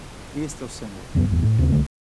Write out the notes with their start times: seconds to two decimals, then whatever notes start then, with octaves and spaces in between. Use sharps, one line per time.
1.15 E1 C#2 F#2 B3
1.28 G1 E2
1.42 A2
1.59 D#2 C#3 C4
1.72 C2 D3 A3